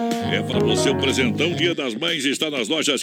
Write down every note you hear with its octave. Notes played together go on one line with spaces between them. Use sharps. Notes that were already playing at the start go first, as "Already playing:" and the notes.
Already playing: A#3
G#2 D#3
F#2 D#3 G#3
F#4
D#4
F#2 C#3 F#4
G#2 D#3
C#3